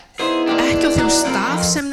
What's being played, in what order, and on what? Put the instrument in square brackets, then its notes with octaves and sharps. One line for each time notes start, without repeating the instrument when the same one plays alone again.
[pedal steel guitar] B3 D#4 E4 [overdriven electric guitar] G#4 [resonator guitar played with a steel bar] C5
[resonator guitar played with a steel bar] G#3 A#3 G4 [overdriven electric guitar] D4
[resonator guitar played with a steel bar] F#3
[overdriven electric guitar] C2 B5 [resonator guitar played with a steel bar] C4 F4 A#4
[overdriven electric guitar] F2